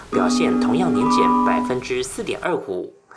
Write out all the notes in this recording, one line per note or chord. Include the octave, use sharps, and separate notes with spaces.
B3 D4 G#4 D#6
B3 D4 G#4
B3 D4 G#4
D#6
B5
D6
B3 D4 G#4 B5